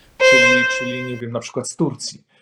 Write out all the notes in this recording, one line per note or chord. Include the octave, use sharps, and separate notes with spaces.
C5